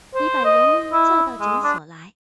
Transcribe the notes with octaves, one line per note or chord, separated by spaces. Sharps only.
C5
D#5
E4
G#3
D4